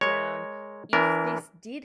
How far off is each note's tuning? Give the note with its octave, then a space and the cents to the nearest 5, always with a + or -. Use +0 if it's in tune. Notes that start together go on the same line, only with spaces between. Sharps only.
G#3 +0 A#4 +0 C#5 +0
E3 +0 D4 -45 A#4 +0